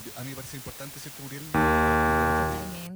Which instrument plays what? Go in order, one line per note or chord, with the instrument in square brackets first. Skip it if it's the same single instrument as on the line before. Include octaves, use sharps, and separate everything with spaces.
[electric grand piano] D#2